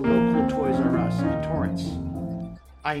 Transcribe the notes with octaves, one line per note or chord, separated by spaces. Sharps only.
A1 A2 F3 A#3
D#2 D#3 C4
C4
C2 C3 F3 C4
C#4
D#4
A#1 A#2 F3 F4
C#4
D#2 D#3 D#4
F#1 F#2 F3
F1 D#2 D#3
A1 A2 F3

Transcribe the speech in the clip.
local Toys R Us in Torrance. I